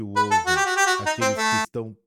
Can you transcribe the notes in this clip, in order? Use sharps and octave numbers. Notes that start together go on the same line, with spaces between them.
B4
A4
F#4
G4
F#4
G4
F#4
D#4
C4
A3